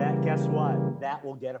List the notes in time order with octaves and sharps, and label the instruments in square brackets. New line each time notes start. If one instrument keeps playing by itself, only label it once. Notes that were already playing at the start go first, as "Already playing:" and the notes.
Already playing: [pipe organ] C#3 E3 G3 A#3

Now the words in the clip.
that guess what? That will get a